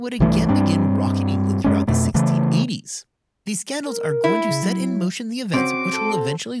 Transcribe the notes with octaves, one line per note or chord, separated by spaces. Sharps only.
B1 G2 E3 A3
G2 G3 C4 D4
F#2 G#3 C#4
F2 B2 A3
C#3 E3 A3
A#4
E4
C#3
F#3
C#3 C4 F#4 C5 D6
A4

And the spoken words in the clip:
would again begin rocking England throughout the 1680s. These scandals are going to set in motion the events which will eventually